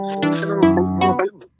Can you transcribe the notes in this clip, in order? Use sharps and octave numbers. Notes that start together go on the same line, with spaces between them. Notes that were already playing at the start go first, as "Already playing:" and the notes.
Already playing: G3
E3 D4
F#2 E4
B3 F#4